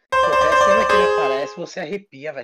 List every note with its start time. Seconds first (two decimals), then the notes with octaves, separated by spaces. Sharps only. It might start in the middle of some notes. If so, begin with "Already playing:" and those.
0.12 C5
0.23 D5
0.33 C5
0.41 D5
0.52 C5
0.61 D5
0.71 C5
0.80 D5
0.89 G#4 C5